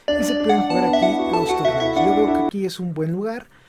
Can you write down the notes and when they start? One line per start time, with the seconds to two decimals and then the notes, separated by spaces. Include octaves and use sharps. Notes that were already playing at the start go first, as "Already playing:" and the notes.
0.08 D4 D5
0.29 D5
0.40 D4
0.49 F#5
0.70 B3 A5
0.86 D4
0.93 E5
1.02 E4 F#5
1.18 F#4
1.33 A4 A5
1.49 F#4 F#5
1.65 F#4 E5
1.80 E4 E5
1.96 D4 F#5
2.12 D4
2.27 E4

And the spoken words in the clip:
y se pueden jugar aquí los torneos. Yo veo que aquí es un buen lugar